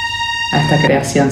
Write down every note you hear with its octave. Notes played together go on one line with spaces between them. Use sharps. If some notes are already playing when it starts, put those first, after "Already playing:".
Already playing: A#5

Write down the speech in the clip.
a esta creación?